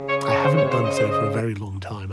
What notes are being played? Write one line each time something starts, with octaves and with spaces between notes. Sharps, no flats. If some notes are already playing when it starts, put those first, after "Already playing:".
Already playing: C#3
C#5
C#5
C5
C#5
C3
C#3 C5
D#5
C5
D#5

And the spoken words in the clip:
I haven't done so for a very long time.